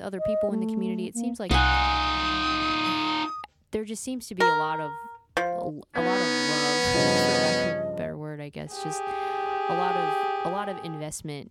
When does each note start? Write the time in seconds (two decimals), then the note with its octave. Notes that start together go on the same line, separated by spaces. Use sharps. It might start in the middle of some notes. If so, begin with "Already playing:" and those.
0.19 D#5
0.50 A3
1.14 A#3
1.51 C2 D#4 F4 F#5 G#5 D#6
4.40 A#4
5.37 F3
5.96 B3 C#4 D#4 G#6
6.94 G2 C#3 F3 D#5
8.72 G4 G#4